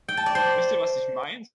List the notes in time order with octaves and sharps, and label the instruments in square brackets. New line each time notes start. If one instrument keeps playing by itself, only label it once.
[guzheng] G5
A5
D5
C5